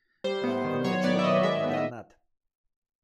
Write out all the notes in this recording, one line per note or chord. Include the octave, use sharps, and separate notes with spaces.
G3 C5
B3
D#3
F#3 C#5
B3 D5
E5
D#3 D#5
G#3 E5
B3
D#5